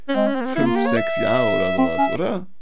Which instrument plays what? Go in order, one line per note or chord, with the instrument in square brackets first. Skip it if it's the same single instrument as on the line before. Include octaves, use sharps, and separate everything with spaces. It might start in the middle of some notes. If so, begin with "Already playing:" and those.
[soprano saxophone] C#4
[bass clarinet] G#3 [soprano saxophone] C4
[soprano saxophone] C#4
C4
A#3
C4
[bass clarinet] A#3 [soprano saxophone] E4
[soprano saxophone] F4
G4
C#5
E5
[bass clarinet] C4 [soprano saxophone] E5
[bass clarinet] C#4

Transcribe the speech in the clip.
fünf, sechs Jahre oder sowas, oder?